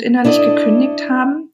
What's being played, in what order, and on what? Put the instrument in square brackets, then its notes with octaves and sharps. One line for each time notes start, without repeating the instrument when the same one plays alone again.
[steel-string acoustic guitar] D4 E4 A4 D#5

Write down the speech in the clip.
innerlich gekündigt haben?